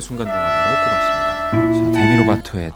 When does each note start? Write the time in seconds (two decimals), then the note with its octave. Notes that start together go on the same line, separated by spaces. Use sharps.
0.26 D4 E5
1.53 A#2 E4
1.94 F#5 G#5 A5